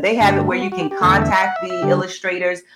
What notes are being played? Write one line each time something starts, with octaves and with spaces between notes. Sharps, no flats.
G2 D3 A3
F#4
G4
A3
B3
F#4
F#4
G4
G4
E2 D3 A3 A4
E5
F#5
E5
E5
D3 G3 G4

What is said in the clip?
They have it where you can contact the illustrators.